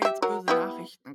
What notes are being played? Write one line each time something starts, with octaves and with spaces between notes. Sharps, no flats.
G4 E5
F#3 A#4
B3 E4 G4